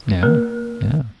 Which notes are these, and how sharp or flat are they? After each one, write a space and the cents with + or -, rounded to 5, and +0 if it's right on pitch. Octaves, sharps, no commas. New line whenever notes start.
A#3 -10 A#4 +30